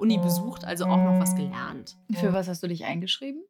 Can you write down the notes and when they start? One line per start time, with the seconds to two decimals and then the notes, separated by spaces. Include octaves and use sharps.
0.09 F#3
0.14 F3
0.79 F#3
2.12 F3